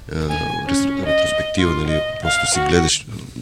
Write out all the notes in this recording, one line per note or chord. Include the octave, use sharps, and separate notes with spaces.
G#5
C#4
D#5
F4
D#5
F5
F#4